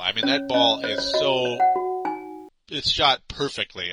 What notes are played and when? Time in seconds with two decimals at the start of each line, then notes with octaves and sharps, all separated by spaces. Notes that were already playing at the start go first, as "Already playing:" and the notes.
0.23 C#4 C#5
0.54 C#4 D#5
0.84 C5 C#5
0.98 C#5
1.14 F#4 D#5
1.45 C#5
1.60 F#5
1.75 F#4
2.05 D#4 G#5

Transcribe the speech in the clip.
I mean, that ball is so, it's shot perfectly.